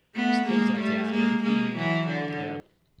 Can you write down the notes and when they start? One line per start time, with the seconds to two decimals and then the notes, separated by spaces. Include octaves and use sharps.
0.15 A3 B3
0.47 G#3 A#3
0.79 G3 A3
1.11 G#3 A#3
1.43 G#3 A#3
1.75 E3 F#3
2.07 D3